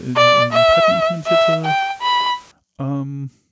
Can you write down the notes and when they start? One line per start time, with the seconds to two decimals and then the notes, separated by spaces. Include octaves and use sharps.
0.16 D5
0.53 E5
1.27 E5
1.65 G5
2.02 B5